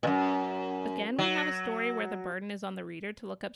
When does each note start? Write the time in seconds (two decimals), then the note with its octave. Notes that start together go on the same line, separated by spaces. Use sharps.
0.03 F#2 A#2
1.19 F#3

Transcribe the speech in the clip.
Again, we have a story where the burden is on the reader to look up